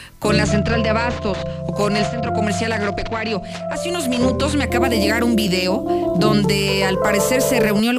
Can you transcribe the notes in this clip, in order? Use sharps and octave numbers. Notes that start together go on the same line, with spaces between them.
E2 D3 F3 D5
E5
C5
C5
C5
F5
E5
G2 F3 F5
E5
F5
E5
E5
D5
B4
E2 B2 G3 C5
F4
E4
D4
E4
E4
F4
E4
D2 D3 G3 F4
A4
B4
B4
C5
E5
D5
A4
A4
B4
A4